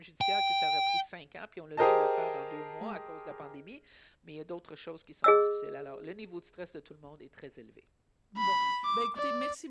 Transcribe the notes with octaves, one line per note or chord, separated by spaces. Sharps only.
G5
G4 G#4 A#4 C5 D#5 A5
G#4 D#5 E6
B5
D6
D5